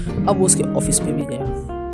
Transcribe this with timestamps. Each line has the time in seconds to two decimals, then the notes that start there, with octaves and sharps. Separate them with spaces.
0.06 F3 A#3
0.18 D#3
0.25 C#4
0.31 C#3
0.42 D#3 G#3
0.61 D#4
0.79 D#3 G#3
0.91 F3
0.97 F4
1.03 D#3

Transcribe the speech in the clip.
अब वो उसके ऑफ़िस पे भी गया।